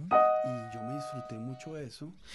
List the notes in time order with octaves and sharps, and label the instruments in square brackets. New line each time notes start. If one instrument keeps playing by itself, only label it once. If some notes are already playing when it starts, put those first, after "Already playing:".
[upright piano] D#5 F#5 D#6